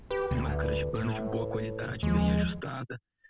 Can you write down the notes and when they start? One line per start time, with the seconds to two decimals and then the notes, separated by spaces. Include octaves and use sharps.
0.11 G4 B4
0.31 D2
0.95 A2
2.03 D#2 F3 G#3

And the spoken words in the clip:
uma máscara de pano de boa qualidade, bem ajustada,